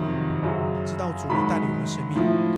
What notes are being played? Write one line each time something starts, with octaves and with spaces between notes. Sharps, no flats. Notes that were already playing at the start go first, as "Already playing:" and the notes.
Already playing: F2 C3 D#3 F#3
F#2 C#3 F#3
G#2 D#3 F#3 B5
A2 F3